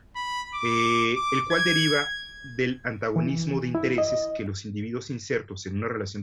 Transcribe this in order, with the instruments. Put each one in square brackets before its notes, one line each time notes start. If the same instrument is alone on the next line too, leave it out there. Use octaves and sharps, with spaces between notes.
[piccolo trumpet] B5
D6
D6
G#6
[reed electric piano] E3
E4
D#5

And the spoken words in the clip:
eh, el cual deriva del antagonismo de intereses que los individuos insertos en una relación